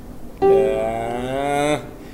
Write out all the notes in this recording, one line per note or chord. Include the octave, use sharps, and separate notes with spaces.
G4